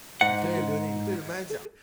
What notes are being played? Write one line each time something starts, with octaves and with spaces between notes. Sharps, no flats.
G#2 F#5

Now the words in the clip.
对刘天理，对着麦讲，